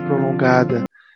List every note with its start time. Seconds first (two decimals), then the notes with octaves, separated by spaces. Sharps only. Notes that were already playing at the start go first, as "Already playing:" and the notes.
Already playing: D3 F3 C4 F4
0.70 G3 C4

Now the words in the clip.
prolongada